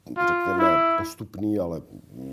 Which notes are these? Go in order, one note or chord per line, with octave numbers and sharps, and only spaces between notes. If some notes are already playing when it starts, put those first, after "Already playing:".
F4
E4